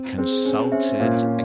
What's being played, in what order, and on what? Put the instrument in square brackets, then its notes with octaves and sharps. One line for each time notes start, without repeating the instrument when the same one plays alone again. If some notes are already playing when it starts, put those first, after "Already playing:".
Already playing: [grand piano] C4
[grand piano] C4 [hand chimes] G#4 C5
[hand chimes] G#4
[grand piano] C#4 [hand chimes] G#4 C5
[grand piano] C#4 [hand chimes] C5 E5
[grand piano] A#2 [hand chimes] C#5 F5
[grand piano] F4